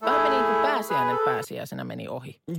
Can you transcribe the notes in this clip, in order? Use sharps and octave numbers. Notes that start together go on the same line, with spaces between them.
A3 E4 G#4 A4
G#4 B4
A4